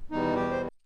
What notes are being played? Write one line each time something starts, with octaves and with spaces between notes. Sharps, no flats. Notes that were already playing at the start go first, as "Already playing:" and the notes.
E2 B2 G3 D#4
G4
C5